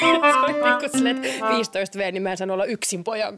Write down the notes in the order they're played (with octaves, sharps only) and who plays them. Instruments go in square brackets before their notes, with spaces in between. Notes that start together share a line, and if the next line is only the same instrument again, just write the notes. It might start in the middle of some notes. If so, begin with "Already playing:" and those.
[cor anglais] C4 [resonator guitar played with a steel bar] E4
[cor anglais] D4
C4
[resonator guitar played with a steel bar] D4
[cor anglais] B3
[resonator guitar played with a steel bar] C4
[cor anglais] A3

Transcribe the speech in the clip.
se oli niin kuin silleen, että 15 V, niin mä en saanut olla yksin pojan